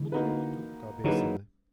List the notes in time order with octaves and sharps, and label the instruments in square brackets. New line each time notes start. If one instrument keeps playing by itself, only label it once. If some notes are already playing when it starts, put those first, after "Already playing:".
Already playing: [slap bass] D3 E3
[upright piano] A#3 D#4 F#4 B4
[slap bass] D3 E3 [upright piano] F#3 A#3 D#4 G#4 B4